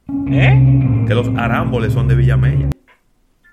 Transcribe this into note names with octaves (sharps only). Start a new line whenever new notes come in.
C#4
C2 C3 C#4
C4
C#4
C#4
B1 A2 C4
A#3
C4
B1 A2
C2 B2
C#2 C#3